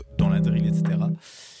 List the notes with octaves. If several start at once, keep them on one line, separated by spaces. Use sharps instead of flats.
E3 G3